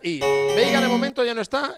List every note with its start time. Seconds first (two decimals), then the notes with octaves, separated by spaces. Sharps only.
0.21 C#3 F#4
0.49 G4
0.62 F#3 A#3
0.76 G4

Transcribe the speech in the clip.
y Veiga en el momento ya no está.